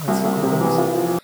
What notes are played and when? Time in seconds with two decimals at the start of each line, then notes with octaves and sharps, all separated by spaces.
0.08 C2
0.24 C2
0.43 C3
0.61 E3
0.78 F4
0.96 F3